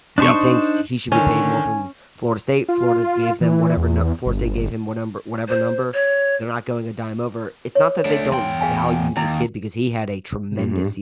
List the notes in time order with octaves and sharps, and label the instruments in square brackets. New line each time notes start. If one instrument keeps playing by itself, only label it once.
[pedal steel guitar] D4 D#4 C5 A5 C#6
[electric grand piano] D3 D#3 [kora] C#4 [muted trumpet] G#5
[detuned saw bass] F4
E3
E2
G1
[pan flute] C5
C#5
[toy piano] C#5
[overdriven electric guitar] A3 D4
[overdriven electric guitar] E2 G5 [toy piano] C6
[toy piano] G#4 F5 G#5
[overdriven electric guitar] D#2 [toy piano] E4